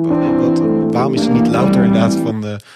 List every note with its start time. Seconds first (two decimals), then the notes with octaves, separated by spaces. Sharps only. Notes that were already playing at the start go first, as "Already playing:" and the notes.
Already playing: E3
0.09 C4 D4
0.27 E3
0.45 E3
0.63 A3
0.81 A3
0.98 G4
1.16 A#3 D4
1.34 E3
1.53 G3 A3
1.70 C4
1.88 C4
2.06 E3